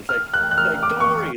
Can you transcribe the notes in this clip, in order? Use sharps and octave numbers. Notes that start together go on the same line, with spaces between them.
F6
F#6
F#6
F6
D6
C#6